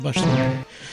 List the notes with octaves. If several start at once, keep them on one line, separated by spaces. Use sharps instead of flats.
F#3
E3
C3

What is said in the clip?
baixo do império.